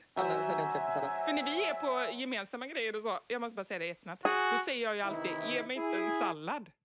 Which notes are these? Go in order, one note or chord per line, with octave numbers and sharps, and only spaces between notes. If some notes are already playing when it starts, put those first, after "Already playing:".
F#3 C5 E5 G#5
F#4 G#4
C3 D#3 E3 D#4 E4
E4 G#4